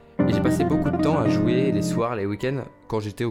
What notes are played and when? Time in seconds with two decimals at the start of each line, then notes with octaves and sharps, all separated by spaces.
0.19 F2 C3 G3 C4 D4
0.33 D4
0.45 D#4
0.60 F4
0.72 D#4
0.86 D4
0.93 F4
0.99 D#4
1.13 D4
1.25 C3 F3 G#3 D4 D#4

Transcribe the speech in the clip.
Et j'ai passé beaucoup de temps à jouer les soirs, les week-ends, quand j'étais au